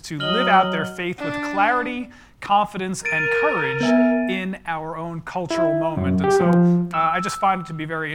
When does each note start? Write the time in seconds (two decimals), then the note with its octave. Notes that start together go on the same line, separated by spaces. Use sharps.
0.20 F#3 D#5 F6 F#7 G7
1.18 D4
3.05 A#4 A6 D7 D#7
3.81 B3 E5 G#5
5.51 E4
5.97 F#2
6.24 G4
6.41 F3
6.94 E6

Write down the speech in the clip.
to live out their faith with clarity, confidence, and courage in our own cultural moment. And so uh, I just find it to be very